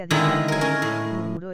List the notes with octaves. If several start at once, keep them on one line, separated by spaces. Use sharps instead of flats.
D3 D#3 G#3 B3 E4 A#5
A#4 G#5
C#4 A#4
A2